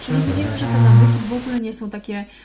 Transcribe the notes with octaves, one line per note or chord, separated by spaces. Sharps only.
D#3
G2
A2
A#2